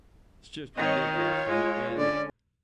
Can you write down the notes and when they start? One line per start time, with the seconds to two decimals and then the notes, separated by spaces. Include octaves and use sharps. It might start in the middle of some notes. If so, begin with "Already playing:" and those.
0.77 D#3 C4 C#5 D#5
1.14 F4 C#5
1.49 G#3
1.97 D3 C#4 D5